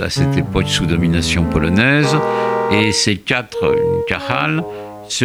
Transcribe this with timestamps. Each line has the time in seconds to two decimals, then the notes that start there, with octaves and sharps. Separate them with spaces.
0.16 C#3
0.47 G2 D3
0.94 E2
1.39 A3 C4
2.03 B2 G#3 G4 A#4
3.53 A#4
4.16 C#4
4.54 G#2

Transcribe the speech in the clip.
à cette époque sous domination polonaise. Et ces quatre Kahal se